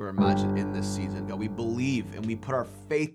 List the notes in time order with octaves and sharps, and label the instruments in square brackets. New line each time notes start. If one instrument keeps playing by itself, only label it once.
[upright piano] G1 G4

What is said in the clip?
or imagine in this season. God, we believe and we put our faith